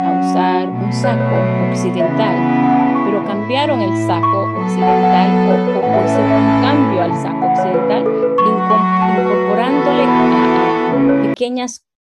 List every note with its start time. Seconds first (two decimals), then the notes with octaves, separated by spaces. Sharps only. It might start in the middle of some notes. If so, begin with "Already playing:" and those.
Already playing: F#3 C#4 F#4 F#5
0.72 B2 F#3 A3
1.04 C#5
1.20 C#5
1.36 C#5
1.99 C#3 E3 B3 E5
2.64 F#5
2.79 A5
2.95 C#6
3.27 A2 A3 E4
4.23 C#6
4.55 F#3 B3 A4
4.82 F#5
4.87 A5
5.03 F#5
5.51 C#5
5.67 B4
5.83 A2 E3 C#4 A4 F#5
5.94 E5
6.04 B4
6.15 C#5
6.30 E5
6.47 A5
7.10 C#3 E3 A3 A5
7.42 F#5
7.58 C#5
7.74 B4
8.06 A4
8.23 B4
8.37 F#3 A3 F#4 C#6
8.70 C#6
8.80 C#6
9.02 A5
9.17 B4
9.34 B4
9.66 E3 B3 F#4 A4
9.98 B4
10.08 B5
10.19 E5
10.93 C#3 E3 A3 C#4 E4 B4
11.09 C#5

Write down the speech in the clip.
a usar un saco occidental, pero cambiaron el saco occidental o, hicieron un cambio al saco occidental, incorporándole a, a pequeños